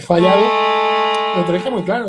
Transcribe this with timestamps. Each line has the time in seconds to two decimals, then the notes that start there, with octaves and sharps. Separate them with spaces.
0.18 G#3 A3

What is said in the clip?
fallado, pero te lo dije muy claro,